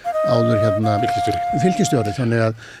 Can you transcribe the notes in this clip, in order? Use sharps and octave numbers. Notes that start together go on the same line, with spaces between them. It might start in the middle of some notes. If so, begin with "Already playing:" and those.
F5
D#5
F5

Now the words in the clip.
áður hérna fylkistjóri þannig að